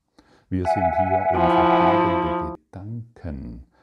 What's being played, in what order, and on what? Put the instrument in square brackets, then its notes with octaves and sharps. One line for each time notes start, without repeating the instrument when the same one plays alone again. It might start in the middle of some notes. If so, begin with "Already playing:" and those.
[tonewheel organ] E5 F#5 G#5
[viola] F3 E4